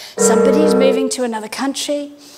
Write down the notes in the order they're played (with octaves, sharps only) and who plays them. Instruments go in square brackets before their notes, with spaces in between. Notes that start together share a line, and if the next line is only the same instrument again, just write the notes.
[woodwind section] B2 G3 [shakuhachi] A4 [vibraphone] A#4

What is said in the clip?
somebody's moving to another country